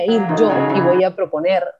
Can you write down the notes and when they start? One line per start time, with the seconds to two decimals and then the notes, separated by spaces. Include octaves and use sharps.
0.08 F#3 A#3
0.29 E2 D#4
0.49 C#3 F#3 C#4
0.69 E3